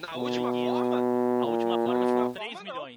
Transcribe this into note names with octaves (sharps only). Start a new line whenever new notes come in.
B2
A#2
B2